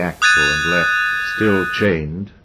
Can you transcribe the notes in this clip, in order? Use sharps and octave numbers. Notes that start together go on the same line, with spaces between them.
D#6 F#6 G#6 A6 D#7